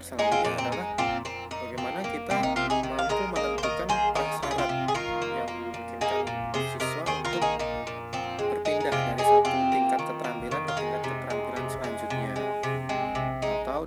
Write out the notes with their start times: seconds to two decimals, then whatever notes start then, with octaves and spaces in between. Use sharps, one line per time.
0.19 G#3 D#4 G#4
0.32 C4 F4
0.45 A#2 D#4
0.58 C4
0.72 G#3 D#4
0.98 A#2 C4 F4
1.25 A#2 C4
1.51 A#2 D#4
1.78 F3 C4
2.04 A#3
2.30 C3 C4
2.43 D#4
2.56 C3 C4 F4
2.70 D#4 G#4
2.83 D#3
2.99 F5
3.09 G#3 A#4 D#5
3.36 A#3 A#4 D#5
3.58 C5
3.63 D#3 A#4 D#5
3.89 A#3 G#4 C5
4.15 D#3 D#4 G#4
4.43 C3 F4
4.51 G#4
4.58 C4 F4
4.69 C3
4.88 G#4
4.94 D#3 F4 A#4
5.22 A#3
5.48 A#3
5.74 A#2
6.01 A#3 D#4 G#4
6.27 A#2
6.54 C3 G#4 C5
6.80 C3 A#4 D#5
7.06 D#3 G#4 C5
7.25 F4 A#4
7.33 A#3
7.42 D#4 G#4
7.59 A#2 D#4
7.87 A#2
8.13 F3 C4
8.39 G#3
8.65 G#3 D#4
8.80 D#4
8.92 C3 C4 F4
9.18 G#3 D#4 G#4
9.45 C3 C4 F4
9.72 A#3
9.99 D#3
10.24 A#3
10.51 D#3
10.68 F4
10.77 G#3 D#4
11.04 C3
11.30 G#3
11.56 C3
11.84 G#3
12.10 C3
12.36 G#3
12.63 C3
12.89 G#3 C4
13.15 C3
13.42 G#3 D#4